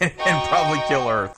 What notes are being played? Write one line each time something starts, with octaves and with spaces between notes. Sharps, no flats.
F#4 D#5 G5 A#5 C#6 D#6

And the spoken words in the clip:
and probably kill Earth.